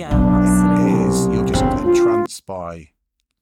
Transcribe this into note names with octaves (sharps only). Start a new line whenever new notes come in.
B1 D4
C2
F#2 C#3 C4 D4
F4